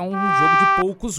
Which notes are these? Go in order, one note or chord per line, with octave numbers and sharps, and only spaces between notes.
G4